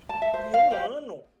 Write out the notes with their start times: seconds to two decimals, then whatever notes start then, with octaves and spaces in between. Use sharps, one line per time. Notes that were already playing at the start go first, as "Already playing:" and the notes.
0.09 A5
0.22 E5
0.34 C5
0.54 F5
0.71 G4 C5 G5